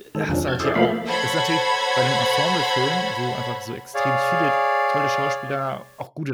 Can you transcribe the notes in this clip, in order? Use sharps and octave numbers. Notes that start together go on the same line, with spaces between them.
D#3 G#3 A4
F2 F3 C#4 D4
F#4 A5 F6 G6 G#6
E4 G#4 A4 C5 D5
F3 A3 A#3 F5 B5
A4 C5 C#5 F#5 B5 G#6
G#4 C#5 D5 F5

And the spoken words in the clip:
hast du halt hier auch. Das ist natürlich bei einem Ensemble-Film, wo einfach so extrem viele tolle Schauspieler auch gute